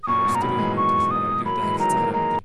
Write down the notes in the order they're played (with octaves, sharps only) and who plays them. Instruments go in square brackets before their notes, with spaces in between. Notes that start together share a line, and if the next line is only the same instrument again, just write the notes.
[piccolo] D#6
[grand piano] F#2 A#2 [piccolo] C#6
[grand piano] G#2 B2
[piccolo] A#5
[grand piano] D#3 F#3 [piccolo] B5
[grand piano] E3 G#3
[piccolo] C#6
D#6
[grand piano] F#3 A#3 [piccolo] B5
[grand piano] A#3
E3 G#3
[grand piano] D#3 F#3 [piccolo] A#5
[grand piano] F#3 A#3
[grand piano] E3 G#3 [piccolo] A#5